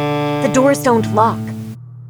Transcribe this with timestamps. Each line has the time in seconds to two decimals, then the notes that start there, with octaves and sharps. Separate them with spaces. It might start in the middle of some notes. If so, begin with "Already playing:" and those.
Already playing: D3
0.90 A2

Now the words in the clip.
The doors don't lock.